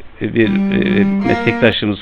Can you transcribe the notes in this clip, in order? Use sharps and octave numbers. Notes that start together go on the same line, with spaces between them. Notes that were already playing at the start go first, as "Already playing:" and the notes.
G3
G3
A#3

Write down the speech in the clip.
bir e, meslektaşımız